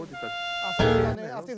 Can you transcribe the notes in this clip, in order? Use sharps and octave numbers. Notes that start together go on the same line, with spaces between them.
F5
A#1 D#2 D#3 E3 G#4 A4